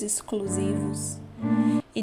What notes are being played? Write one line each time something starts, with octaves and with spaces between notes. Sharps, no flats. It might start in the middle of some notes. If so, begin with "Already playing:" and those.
G2 D3 A3
A#2 A3 D4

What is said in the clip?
exclusivos e